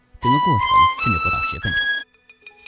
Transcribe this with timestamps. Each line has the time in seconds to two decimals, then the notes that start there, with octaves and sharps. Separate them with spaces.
0.24 B5
0.61 C6
1.01 E6
1.64 G#6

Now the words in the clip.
整个过程甚至不到十分钟。